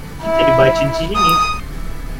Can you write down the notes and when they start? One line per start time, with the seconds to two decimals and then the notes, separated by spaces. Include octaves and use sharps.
0.25 E4
1.16 D#6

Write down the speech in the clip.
que ele bate antes de mim.